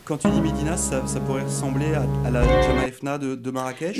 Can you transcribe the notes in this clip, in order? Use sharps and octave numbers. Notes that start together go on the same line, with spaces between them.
C2 C#3 G#3
A1 D4 F#4 C5